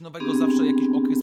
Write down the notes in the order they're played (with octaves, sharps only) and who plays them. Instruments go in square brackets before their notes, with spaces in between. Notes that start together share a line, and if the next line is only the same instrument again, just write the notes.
[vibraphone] B3 C4 D4 G4 G#4